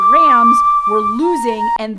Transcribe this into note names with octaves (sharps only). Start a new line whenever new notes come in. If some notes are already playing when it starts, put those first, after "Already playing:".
Already playing: D6
A#5
A#5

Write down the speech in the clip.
Rams were losing, and